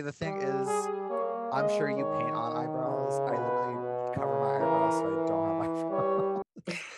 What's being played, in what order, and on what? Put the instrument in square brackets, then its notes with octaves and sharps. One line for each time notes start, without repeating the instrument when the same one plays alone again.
[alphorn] G3
[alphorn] G3 [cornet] G#4
[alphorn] A#3 [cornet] C#5
[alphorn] G#3 [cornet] D#5
[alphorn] D#3 [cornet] C#5
[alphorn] D#3
C#3
[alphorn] B2 [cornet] B4
[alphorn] B2
C#3
[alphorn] E3 [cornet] A#4
[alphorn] E3
[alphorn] G3 [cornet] C#5